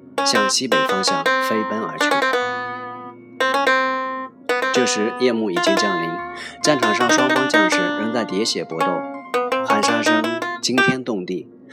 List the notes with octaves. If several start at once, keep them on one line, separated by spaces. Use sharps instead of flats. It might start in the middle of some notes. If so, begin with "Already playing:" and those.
C#4
C4
C4
B3
C#4
C4
D4
C#4
C4
B3
C4
C#4
C4
B3
C4
B3
F4
E4
F4
F4
F4
F#4
D#4
D4
D#4
D4
D#4
D4
C#4
B3
C4
C#4
C#4
D4
D#4
E4
F4
G4